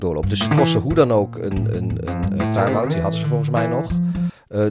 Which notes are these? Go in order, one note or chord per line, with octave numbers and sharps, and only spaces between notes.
G2
A2
D3
E3
A#2
A#2
A2
A2
E2
F2
G2
A2
A#2
C3
A#2
E3
D3
E3
F3
F3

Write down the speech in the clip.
doorlopen. Dus het kost ze hoe dan ook een, een, een eh, time-out. Die hadden ze volgens mij nog. Eh,